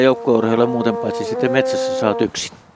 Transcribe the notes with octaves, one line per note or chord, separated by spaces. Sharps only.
A#3
A3
B3
C4
B3
A#3